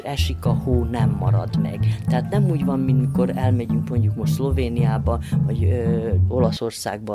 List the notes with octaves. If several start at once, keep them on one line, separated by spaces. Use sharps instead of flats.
E2
C3 E3 A3
E2
C3 E3 A3
A2
E3 A3
A2
E3 A3
C#3
F#3 C4
C#3
F#3 C4
G#2
D#3 A3
G#2
D#3 A3
E2
C#3 E3 G#3
E2
C#3 E3 G#3
F#2
E3 G#3
F#2
E3 G#3